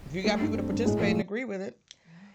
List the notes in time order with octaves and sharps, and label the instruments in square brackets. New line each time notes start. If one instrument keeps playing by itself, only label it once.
[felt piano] G3 [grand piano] A3
[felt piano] G2
C4
G2
[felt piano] A2 [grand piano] G#3
[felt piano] F3 [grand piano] A3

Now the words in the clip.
If you got people to participate and agree with it,